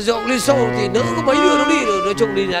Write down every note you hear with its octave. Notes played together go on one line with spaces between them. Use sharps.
G#4
B2
A#2
D4
D5
C#3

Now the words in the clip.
du học lý Xô thì nữ có mấy đứa nó đi được nói chung đi ra